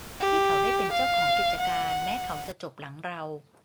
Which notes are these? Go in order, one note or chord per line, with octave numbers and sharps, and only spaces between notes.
G4
F5
F#5